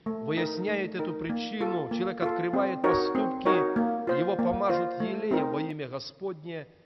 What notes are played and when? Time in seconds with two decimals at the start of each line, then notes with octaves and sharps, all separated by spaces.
0.06 A3
0.37 D#4 A#4
0.68 A3
0.99 D#4 A#4
1.30 A#3
1.61 F4 A4
1.91 A#3
2.22 F4 A4
2.53 C4
2.84 D#4 F#4 A#4 C#5
3.15 C4
3.45 D#4 F#4 A#4 C#5
3.76 A#3
4.07 F4 C5
4.39 A#3
4.69 F4 C5
5.00 A3
5.31 C4 D#4 A#4